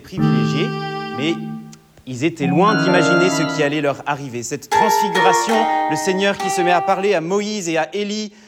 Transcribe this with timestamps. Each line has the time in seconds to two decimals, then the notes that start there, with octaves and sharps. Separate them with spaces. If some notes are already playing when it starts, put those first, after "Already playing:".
0.17 D#3 A3 G4
2.41 F3 F#5 D#7
2.68 D#3 C#4 E4 F6 F#6
2.87 A#4 D5 F5 A5
3.30 B5
4.72 G#4 A#4 A5
5.15 F4 A#4 D5 C#6
5.49 D#4 G#4 G5
6.40 G4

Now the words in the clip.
privilégiés, mais ils étaient loin d'imaginer ce qui allait leur arriver. Cette transfiguration, le Seigneur qui se met à parler à Moïse et à Élie,